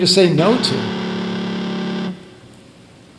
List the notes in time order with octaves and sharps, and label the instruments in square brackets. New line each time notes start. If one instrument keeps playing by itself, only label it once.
[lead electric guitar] F#3 A3